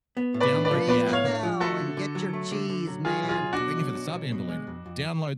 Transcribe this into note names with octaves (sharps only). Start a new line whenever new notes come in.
B3
A2
B4 D5
D4
B4 D5
F3
B3 B4 D5
A2
C#5 F5
D4
F3
A3 F#4 A4
D3
D3
F#3
A3
D3
D3
F#3
F#3 F4 G#4
B1
F4 G#4
B1
D4 F#4
B2
F#3
B1
B1
B2
G#3
F2
F2